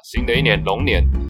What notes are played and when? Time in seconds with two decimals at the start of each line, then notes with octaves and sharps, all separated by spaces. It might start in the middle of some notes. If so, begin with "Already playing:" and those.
0.16 F#3 B3
0.34 D#3 F#3
0.55 C4
0.79 F2
0.93 C2
1.12 C#4 F4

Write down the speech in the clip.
新的一年龙年，